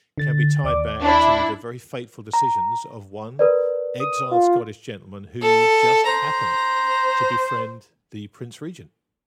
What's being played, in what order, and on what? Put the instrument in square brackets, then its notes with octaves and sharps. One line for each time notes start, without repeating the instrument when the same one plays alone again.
[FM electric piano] D3 A6
D#2 D5 D6
[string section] D4 E4
[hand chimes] A#5
[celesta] A#4 B4 D5
[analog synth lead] D#6
F4
[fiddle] A4
[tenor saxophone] C5 [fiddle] A#5